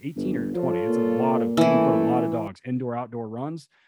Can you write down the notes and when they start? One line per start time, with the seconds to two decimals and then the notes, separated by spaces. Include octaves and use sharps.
0.16 G1
0.55 F3 F4 A4 C#5
0.88 A#2
1.57 E3 A3 C#4 E4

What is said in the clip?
18 or 20. It's a lot of you can put a lot of dogs indoor outdoor runs.